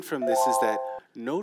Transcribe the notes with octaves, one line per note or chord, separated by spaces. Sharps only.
C5 E5 G5 A5 C6